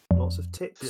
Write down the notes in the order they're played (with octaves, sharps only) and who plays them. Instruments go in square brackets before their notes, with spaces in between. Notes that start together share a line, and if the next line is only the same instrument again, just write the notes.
[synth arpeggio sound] F2